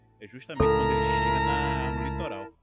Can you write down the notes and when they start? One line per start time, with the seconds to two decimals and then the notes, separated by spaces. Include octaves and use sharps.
0.60 C#2 A2 E4 A4 A#4 A5 A#5